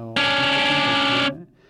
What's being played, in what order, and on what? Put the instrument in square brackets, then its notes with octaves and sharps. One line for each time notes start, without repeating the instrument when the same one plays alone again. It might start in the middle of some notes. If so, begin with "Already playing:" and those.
[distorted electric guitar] C#4 D4